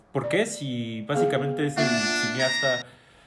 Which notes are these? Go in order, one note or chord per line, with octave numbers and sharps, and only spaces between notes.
D5
B3 G#4 F5
A#3 D4 F4 E5
A#5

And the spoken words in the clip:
¿Por qué? Si básicamente es el cineasta